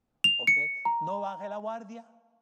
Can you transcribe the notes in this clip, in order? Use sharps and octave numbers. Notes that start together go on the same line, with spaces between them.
F7
C#7
A#5